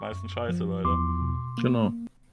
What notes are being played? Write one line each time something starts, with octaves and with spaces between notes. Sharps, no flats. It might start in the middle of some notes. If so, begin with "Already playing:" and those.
Already playing: C#6
F#2
F3
E2 C6 D6
B2
A#3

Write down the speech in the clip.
meistens scheiße, leider. Genau.